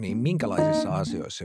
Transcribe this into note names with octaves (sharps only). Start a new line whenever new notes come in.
A#3 D4
D#3
A#3 D4
D#3 D#4
A#3 D4
D#3
A#3 D4